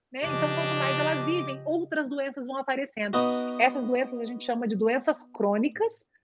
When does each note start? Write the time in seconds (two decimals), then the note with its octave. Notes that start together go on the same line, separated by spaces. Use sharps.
0.24 C#3 F3 D4 G4 D#5 D6
3.13 B3 D#4 F#4